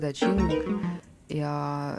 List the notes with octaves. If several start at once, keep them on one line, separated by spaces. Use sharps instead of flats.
A3 A#3 C#4 D4 A#4 G5
C#2 A3 A#5
D#4 A#4 B4
F#3 G#3
F3